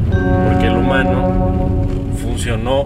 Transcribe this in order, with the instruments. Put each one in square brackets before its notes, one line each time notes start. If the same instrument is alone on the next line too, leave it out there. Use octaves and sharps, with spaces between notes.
[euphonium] F#3 [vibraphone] C#4 G4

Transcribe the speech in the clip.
porque el humano funcionó